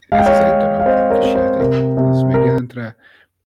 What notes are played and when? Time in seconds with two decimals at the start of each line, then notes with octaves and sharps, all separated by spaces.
0.12 G#3 F5
0.19 G5
0.26 C#5 F5
0.49 G#3
0.80 F5
0.86 C4 C5 D#5
1.10 A#4 C#5
1.23 C4
1.35 C5
1.60 C3 A#4
1.97 C3
2.34 A#4